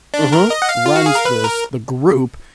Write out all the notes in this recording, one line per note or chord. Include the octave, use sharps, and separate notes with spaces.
D4
A#4
D#5
F#5
F5
F4
F#4
G#4
A#4
B4
A#4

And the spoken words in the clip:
Mm-hmm. runs the the group